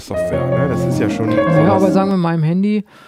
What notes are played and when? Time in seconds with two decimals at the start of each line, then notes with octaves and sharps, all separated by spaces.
0.14 F2 D#5
0.32 C3 F3 C4 C#5
0.51 F2 C#5
0.71 C3 F3 C4
0.90 G#2
1.08 D#3 A#3 C#4
1.28 G#2 C5
1.37 C#5
1.47 D#3 A#3 C#4 C5
1.56 C#5
1.65 G#2
1.84 G3 C#4